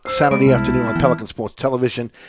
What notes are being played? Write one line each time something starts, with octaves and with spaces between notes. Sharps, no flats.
C5 E6
G#3 B3 D5
C2 E4 A5 F6
E3 B3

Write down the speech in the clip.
Saturday afternoon on Pelican Sports Television.